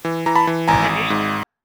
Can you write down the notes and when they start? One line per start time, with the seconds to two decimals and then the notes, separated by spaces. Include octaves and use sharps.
0.05 E3
0.26 E3 A#5
0.36 A5 B5
0.47 E3
0.68 G#1 G#5 A#5
0.89 G#1
1.10 G#2